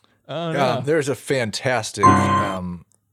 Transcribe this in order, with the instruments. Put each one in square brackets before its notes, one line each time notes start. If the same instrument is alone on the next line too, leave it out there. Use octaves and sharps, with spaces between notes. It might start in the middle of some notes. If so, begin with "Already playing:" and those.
[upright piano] G1 C2 G2 [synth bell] C6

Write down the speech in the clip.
Oh no. Um, there's a fantastic um,